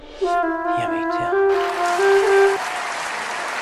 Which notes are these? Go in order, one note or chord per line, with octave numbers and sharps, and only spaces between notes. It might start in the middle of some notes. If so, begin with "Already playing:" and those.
G4
F4
E4
F4
E4
F4
G4
F4
F4
G4
A4
G4